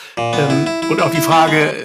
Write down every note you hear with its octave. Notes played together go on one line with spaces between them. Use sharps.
A#2
B3
E4
E4
E4
E4
E4
B3
G#3